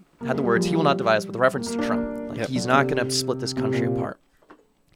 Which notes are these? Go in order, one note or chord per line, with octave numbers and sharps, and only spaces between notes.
A#3
G#3
G3
F3
G3
A#3
A#3
D4
A#3
D3
C3
C3
A#2